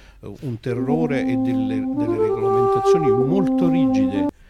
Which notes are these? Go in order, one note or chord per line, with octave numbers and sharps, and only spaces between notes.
G4
C4
B3
B3
C4
D4
F4
A4
G4
G4
B3
C4
D4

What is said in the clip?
un terrore e delle, delle regolamentazioni molto rigide